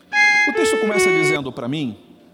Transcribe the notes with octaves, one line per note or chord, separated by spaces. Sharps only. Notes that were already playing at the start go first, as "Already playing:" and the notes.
G#5 C7
A4
F#4 C#7